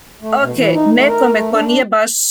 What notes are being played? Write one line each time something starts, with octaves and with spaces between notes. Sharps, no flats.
A3
B2
E3
D#4
A3
A#4
A3
D4
D4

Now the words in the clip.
ok, nekome ko nije baš